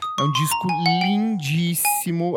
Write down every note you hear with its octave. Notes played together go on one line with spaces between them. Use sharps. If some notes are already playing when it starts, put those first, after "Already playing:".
D#6
C#6
C6
A#5
G#5
F#5
G5
G#5